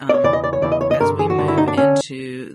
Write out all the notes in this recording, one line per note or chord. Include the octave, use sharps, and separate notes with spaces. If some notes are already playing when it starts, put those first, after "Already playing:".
D5
C#5
E2 C#3 E3 D5
D#5
D5
C#5
E2 C#3 E3 D5
D#5
C#5
D#5
G2 D3 A#4
G#4
F#4
G2 D3
E4
D#4
D4
D3 C#4